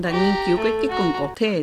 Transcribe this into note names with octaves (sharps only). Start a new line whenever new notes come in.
G4 A#5
A3 A4
F#4 A#5